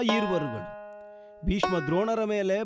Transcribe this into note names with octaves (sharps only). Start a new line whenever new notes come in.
G#3
F#4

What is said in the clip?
ಈರ್ವರುಗಳು ಭೀಷ್ಮ ದ್ರೋಣರ ಮೇಲೆ